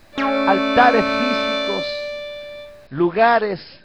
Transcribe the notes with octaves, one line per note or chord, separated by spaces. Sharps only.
A3 C#4 D5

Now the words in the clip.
altares físicos, lugares